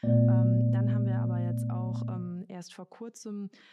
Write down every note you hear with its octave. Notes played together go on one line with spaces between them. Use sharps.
A#1 A#2 A3 B3 D5